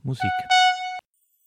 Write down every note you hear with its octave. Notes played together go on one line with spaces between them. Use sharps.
F#5
F#5